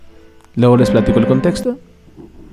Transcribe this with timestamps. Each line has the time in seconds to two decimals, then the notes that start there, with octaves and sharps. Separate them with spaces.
0.74 G3 G#3 B3 C4 C5